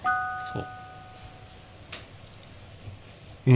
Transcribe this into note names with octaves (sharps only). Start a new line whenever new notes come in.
F#5 D#6 F#6